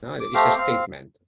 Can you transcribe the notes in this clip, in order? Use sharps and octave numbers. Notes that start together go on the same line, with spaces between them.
D6
A3 C4 G4 F5
C4 F5